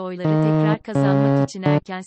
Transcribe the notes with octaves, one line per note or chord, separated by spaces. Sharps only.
D#3
C#3
D3